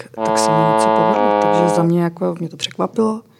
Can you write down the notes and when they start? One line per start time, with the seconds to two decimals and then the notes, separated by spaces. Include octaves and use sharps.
0.19 A2
1.14 G#2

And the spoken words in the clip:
tak se mi něco povedlo. Takže za mě jako mě to překvapilo,